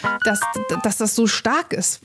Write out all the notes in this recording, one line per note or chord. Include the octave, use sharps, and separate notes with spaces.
G#3 B3 B5 F6
F#6
F5 A#5 C#6 D6 G6
C5
G5 A5 D#6